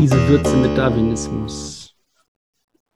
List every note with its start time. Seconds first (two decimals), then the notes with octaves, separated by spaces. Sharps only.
0.12 E2
0.45 D2